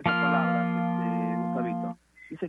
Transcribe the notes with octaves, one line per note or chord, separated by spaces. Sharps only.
F3 A#3 F4 F6